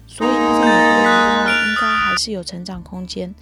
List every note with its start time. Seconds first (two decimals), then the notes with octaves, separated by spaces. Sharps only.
0.21 G#3 A#3 D#4
0.63 G6 A6
1.04 F#6 B6
1.46 F6 D7 F7
1.76 D#6